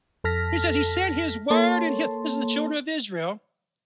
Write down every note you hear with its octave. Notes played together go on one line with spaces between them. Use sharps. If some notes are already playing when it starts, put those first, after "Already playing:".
F2 A4 A5 F6 A#6 B6
A#3 A4 C#5 A5 C6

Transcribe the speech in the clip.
He says he sent his word and healed. This is the children of Israel.